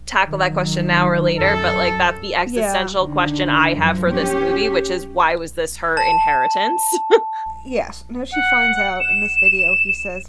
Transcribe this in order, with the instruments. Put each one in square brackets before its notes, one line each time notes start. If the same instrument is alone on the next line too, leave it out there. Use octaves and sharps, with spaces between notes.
[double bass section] D#3 F#3
[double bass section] F#2 [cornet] A4
[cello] D3 D#3
F#2 F3
C#4 G4
[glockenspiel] A5
[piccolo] F#5
E7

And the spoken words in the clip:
tackle that question now or later but like that's the existential question i have for this movie which is why was this her inheritance Yes. Now she finds out in this video, he says,